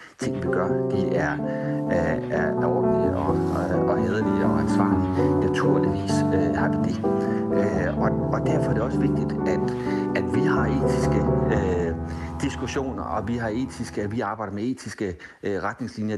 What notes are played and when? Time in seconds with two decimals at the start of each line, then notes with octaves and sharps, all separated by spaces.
0.21 C3
0.45 F#3 C4 G4
0.69 C3
0.92 F#3 C4 G4
1.15 D3
1.39 A3 C4
1.63 D3
1.87 A3 C4
2.10 B2
2.33 F#3 A3
2.57 B2
2.80 F#3 A3
3.04 F#2
3.27 E3 B3 F#4
3.51 F#2
3.74 E3 B3 F#4
3.98 A2
4.21 G3 D4
4.44 A2
4.68 G3 D4
4.91 F#2
5.15 D3 F#3 B3
5.38 F#2
5.62 D3 F#3 B3
5.85 G2
6.09 D3 A3
6.33 G2
6.57 D3 A3
6.80 A2
7.04 G3 B3 E4 G4
7.27 A2
7.50 G3 B3 E4 G4
7.74 D2
7.97 C3 E3 A3
8.21 D2
8.44 C3 E3 A3
8.68 D2
8.91 D3 G3 D4 F#4
9.15 D2
9.38 D3 G3 D4 F#4
9.62 B2
9.85 G3 D4 F#4
10.09 B2
10.33 G3 D4 F#4
10.57 D2
10.80 C3 F#3 B3
11.03 D2
11.26 C3 F#3 B3
11.50 E2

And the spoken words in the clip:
ting, vi gør, de er, er, er ordentlige og, og, og hederlige og ansvarlige. Naturligvis øh, har vi det. Øh, og, og derfor er det også vigtigt, at, at vi har etiske øh, diskussioner, og vi har etiske, at vi arbejder med etiske øh, retningslinjer.